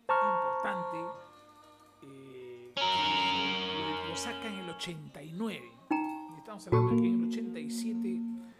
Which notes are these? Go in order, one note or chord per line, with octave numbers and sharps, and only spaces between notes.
C5 A5 A#5 C#6 F6
C#4 A#4
D#4 G5 A#5
A#2 F#4 A4 A5 C#6
A#3